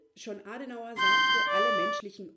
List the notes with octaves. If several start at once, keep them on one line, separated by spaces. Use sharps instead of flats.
C6 G6
D5